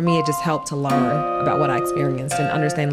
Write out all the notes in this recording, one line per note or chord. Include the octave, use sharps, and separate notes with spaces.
F5 C6
F3 B3 D#5 F5 C#6
D5
F3